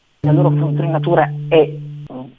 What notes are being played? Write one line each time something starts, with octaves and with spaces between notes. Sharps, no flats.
D3